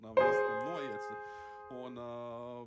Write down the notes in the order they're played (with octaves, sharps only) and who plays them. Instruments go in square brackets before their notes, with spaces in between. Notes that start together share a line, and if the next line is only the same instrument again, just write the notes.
[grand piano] G#4 C5